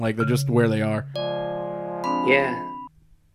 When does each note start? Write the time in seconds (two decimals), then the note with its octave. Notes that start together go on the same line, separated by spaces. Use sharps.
0.20 C#3
1.16 F3 G#3 D5
2.04 C4 D4 D5 B5